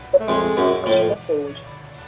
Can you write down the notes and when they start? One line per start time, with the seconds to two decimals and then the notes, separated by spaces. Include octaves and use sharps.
0.20 A3
0.28 F2 G#3
0.57 F#2
0.86 A2 F3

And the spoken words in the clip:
para as pessoas.